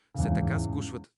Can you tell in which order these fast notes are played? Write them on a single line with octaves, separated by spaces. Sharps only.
C#3 E2 G#2